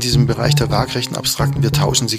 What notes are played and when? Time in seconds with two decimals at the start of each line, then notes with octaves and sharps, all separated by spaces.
0.13 C#3
0.28 C3
0.45 D3
0.61 C3
0.70 C#3
0.78 C3
1.40 C#3
1.56 C#3
1.73 D3
1.88 C3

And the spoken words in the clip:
diesem Bereich der waagrechten Abstrakten, wir tauschen sie